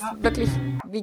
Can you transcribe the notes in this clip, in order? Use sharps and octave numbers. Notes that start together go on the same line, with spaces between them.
C2 D4
C#4
B2
C#4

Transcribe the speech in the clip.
ja. wirklich, wie